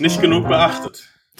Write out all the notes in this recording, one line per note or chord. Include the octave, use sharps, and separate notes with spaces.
F3 D#4
G#3 C#4 G#4
A2
E2 C3 F5 G5
C4 E4